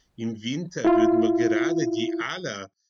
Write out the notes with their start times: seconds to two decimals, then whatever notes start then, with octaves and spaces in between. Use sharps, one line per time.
0.85 E4 F4